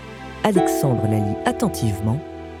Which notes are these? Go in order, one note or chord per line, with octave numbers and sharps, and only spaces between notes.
E4 F#4 A4 E5 F#5 G5